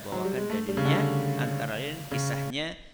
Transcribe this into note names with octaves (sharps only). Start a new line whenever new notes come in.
F#3
G3
G#3
A3
G3
C#3
D3
C#3